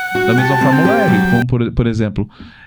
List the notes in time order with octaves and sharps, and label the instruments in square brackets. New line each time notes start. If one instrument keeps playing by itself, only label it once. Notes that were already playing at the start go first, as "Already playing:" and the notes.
Already playing: [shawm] F#5
[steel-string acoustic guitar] F#4
[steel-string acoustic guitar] G4 [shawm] A5
[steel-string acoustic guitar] C4
[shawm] G5
[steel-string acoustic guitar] G4
F#3